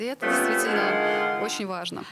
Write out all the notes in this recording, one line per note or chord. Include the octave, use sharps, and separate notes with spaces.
C3 F3 A3 B3 C#4
D3 D#3 G#3 F4 F#5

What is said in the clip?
И это действительно очень важно.